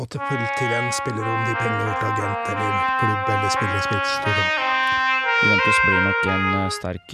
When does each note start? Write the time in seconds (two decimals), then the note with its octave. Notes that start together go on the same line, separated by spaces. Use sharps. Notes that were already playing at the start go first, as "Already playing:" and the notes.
0.18 C#4
1.19 C4
1.54 A#3
1.87 C4
2.21 A#3
2.54 C4
3.23 C4
3.57 C#4
4.24 D#4
4.58 C4
5.25 A#4
5.59 C5
5.93 A#4
6.27 G#4